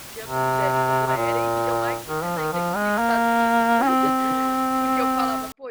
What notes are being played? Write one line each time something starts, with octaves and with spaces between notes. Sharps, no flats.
C3
C3
A#2
D#3
F3
D#3
F3
G#3
A#3
C#4
C4